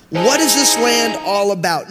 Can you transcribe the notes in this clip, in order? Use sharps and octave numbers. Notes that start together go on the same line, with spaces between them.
D#4 E4 G#4 C5 D#5 A5 A#5